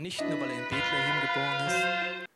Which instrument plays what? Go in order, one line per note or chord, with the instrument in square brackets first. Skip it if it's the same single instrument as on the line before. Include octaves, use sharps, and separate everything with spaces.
[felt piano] D4 E4 D#5 [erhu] B4
[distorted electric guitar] F4
[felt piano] F5 B5
[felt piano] F#3 [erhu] C5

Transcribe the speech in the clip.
Nicht nur, weil er in Bethlehem geboren ist,